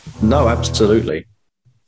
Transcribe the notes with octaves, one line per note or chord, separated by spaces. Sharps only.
E2 B2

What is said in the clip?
No, absolutely.